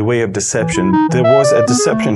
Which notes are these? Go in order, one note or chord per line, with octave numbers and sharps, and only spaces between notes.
E3
E4
D#4
E3
E5
D5
B3
G#4
A3